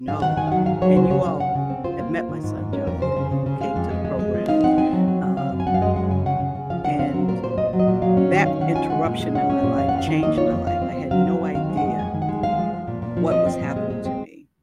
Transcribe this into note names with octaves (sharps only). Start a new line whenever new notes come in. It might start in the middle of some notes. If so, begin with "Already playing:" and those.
G#2 F5
D#3 F#5
D#3 G#5
F5
F#3 F#5
G#2 F5
F#3 C#5
C#3 C5
C#3 C#5
C#3 F5
C#3 F#5
C#3
C4
F4 C5
A#3
F4
D#3
G#2
G#2
C#4 A#4
F2 A#4
C#3 C5
C#3
C#3
C#3
G#3 F5
F2
G#3
G#3
G#3
F3
D#4 F5
C4 F#5
C4 G#5
F#3
F#3
F#3
C#3 F5
F#2
G#5
F#2 F#5
F5
G#3 D#5
F#2 F#5
C#3 G#5
C#3 F#5
C#3
C#3
F3 F5
C#3 F#5
C4 F5
F#3 A#4
A#2 A#4
A#2 C5
A#2 D#5
F#3
D#5
A#2
F#3 F5
C#4
D#3
C#4 F5
D#3 F#5
F4 G#5
G#3 F#5
A#2
G#3
C#4 F#5
C#4
A#2
F2 F5
F2 F#5
F5
D#3
A#3 D#5
F4 C#5
F2
F4 F5
C4
C4
F#3 F5
F#3
C4
D#3 F5
G#3
F#5
G#3
F2 G#5
D#3
F#5
G#3
G#3 F5
F3
F3
A#2
A#2
F3
C4 D#5
C4
A#2
G#3
G#3
C4